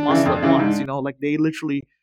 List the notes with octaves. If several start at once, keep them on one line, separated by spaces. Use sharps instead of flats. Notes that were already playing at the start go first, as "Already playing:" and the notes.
Already playing: D4
C#3 E3
F2
C#3 E3
G#2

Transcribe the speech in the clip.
muscle at once you know like they literally